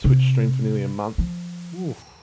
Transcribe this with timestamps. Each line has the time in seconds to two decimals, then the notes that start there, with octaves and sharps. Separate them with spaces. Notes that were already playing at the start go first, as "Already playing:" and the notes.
0.04 C3
1.18 F3